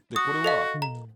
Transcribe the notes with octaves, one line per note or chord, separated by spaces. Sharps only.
F#4 D#6
A4 D#5 F5
A#5